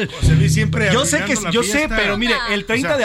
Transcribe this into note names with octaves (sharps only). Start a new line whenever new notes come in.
F2 B2 D#3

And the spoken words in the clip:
anual. José Luis siempre Yo sé que yo sé, pero mire, el 30 O sea, de